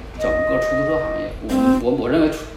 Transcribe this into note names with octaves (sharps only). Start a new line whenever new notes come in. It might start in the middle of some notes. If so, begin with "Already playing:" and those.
D#5
C4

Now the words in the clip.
整个出租车行业，我们我我认为